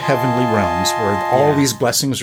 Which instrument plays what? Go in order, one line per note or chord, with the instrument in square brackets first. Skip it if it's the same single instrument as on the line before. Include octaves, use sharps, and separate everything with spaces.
[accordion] F4 D#5 G#5 A5 C6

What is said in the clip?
heavenly realms where all Yeah. these blessings